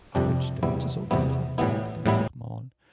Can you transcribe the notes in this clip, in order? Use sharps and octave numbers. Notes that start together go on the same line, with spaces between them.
F2 C3 G3 D4
E2 C3 G3 B3 E4
E2 C3 G3 B3 E4
A2 E3 G3 B3 E4
A2 E3 G3 B3 E4